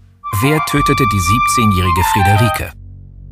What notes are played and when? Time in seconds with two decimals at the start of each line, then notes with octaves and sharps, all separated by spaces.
0.24 D6
0.31 C6
0.44 F5
0.56 D6
0.69 D6
1.84 C6
1.96 A#5
2.01 A5
2.19 G5
2.36 D#5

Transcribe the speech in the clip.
Wer tötete die 17-jährige Friederike?